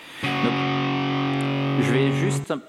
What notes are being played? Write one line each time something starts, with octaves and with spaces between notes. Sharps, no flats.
C#3 F#4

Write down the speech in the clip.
Donc je vais juste